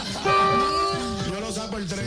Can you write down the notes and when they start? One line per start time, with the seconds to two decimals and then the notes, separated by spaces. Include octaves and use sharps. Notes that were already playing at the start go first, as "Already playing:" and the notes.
0.25 G4 D5 D#5
0.50 D5